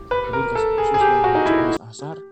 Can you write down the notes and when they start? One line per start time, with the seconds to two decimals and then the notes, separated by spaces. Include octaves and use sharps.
0.11 B4
0.33 A#4
0.55 A4
0.78 G#4
0.94 G#4
1.01 G4
1.24 F#4
1.35 D#4
1.46 E4